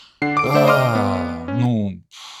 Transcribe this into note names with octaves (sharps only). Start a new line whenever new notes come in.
D3 D4 F#5 C7
D6 D7
D3 A3 C5 D5 E5
D#5 C6 D6 F6
B3
C#4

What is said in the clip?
а, ну,